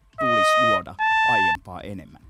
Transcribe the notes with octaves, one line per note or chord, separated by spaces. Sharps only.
D#5
A5